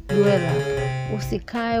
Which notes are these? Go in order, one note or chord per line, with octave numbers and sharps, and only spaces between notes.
C#3
C3
C3
C#3
C#3
C3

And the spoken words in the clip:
dwell hapo. Usikae